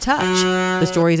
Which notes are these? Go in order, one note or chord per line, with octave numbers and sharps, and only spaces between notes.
F#3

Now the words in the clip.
touch. The stories